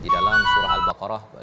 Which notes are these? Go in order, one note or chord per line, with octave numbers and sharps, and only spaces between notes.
C#6
F#6
B5
E6